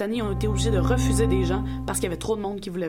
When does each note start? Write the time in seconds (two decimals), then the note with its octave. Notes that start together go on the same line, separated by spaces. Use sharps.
0.14 B1 C4